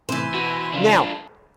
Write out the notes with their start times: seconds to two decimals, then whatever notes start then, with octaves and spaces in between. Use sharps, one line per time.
0.09 A2 C3 E3 C5 E5 G#5 C6
0.34 B2 F#4
0.73 C#3 D4 F4
0.95 A5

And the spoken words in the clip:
Now,